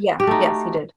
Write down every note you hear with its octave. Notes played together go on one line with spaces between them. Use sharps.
A3 D#4 F#4 G4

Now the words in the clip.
Yeah, yes, he did.